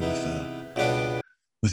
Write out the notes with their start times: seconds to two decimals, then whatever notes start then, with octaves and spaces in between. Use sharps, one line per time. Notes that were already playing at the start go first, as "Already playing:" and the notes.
Already playing: C3 E3 G#3 B3 D#4
0.76 C#2 B2 G3 B3 D4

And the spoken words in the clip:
with uh, with